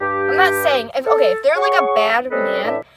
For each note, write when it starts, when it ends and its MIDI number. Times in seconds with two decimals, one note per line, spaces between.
0.01 0.83 43
0.01 0.83 67
1.06 1.38 69
1.56 2.08 68
1.56 2.08 73
1.56 2.08 78
1.56 2.08 85
2.31 2.61 55
2.31 2.61 60
2.31 2.61 61
2.31 2.61 69
2.31 2.61 71
2.31 2.61 75
2.62 2.77 45
2.62 2.77 52
2.62 2.77 62
2.62 2.77 76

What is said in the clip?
I'm not saying if okay, if they're like a bad man